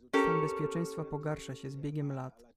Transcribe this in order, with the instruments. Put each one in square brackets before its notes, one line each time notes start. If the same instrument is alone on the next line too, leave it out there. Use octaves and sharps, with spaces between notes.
[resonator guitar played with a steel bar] C#4 G4 A4 A#4